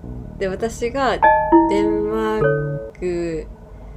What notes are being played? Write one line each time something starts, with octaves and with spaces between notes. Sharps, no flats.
B1
D#1
D#5 G#5 A5
E4
D3 A4 C#5